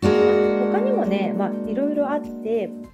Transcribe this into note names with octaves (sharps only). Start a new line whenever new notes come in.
G#3 A#3 D4 F#4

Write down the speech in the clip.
まあ、他にもね、まあ、いろいろあって